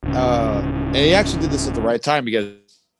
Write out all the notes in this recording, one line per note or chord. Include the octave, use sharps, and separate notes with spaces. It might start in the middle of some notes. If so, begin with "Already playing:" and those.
D1 C#3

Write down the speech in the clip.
Uh and he actually did this at the right time because